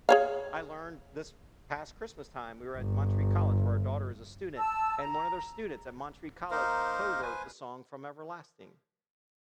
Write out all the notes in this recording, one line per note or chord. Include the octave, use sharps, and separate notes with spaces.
G#4 C#5 F5
G1
A5 E6
A#5
A#3 D#4 A#4 C5
B4 C5 G#5